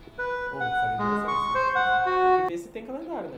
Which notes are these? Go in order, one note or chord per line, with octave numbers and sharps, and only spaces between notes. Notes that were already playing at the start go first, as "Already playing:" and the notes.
B4
F#5
G#3
C#6
C5
F#5
F#4